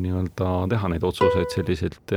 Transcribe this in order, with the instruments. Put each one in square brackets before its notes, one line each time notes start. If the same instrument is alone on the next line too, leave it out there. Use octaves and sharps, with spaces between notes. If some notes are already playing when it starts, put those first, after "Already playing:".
[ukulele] B4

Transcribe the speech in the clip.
nii-öelda teha neid otsuseid selliselt